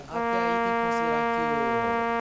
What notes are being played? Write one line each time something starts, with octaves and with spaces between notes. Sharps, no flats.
A#3